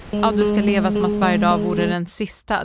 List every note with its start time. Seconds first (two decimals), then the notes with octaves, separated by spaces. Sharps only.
0.13 G#3
0.41 G#3
0.68 G#3
0.95 G#3
1.23 G#3
1.51 G#3
1.78 G#3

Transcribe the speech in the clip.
ja, du ska leva som att varje dag vore den sista.